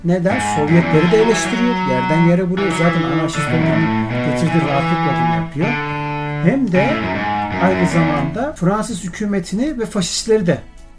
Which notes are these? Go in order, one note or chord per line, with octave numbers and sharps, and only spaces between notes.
G#2
F#2
E2
D3
E3
F#3
E3
F#3
E3
F#3
E3
D3
B2
F#2
A2
B2
E3
D3
E3
D3
C#3
A2
F#2
G#2
F#2
F#2
E2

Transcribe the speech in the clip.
Neden? Sovyetleri de eleştiriyor. Yerden yere vuruyor. Zaten anarşist olmanın getirdiği rahatlıkla bunu yapıyor. Hem de aynı zamanda Fransız hükümetini ve faşistleri de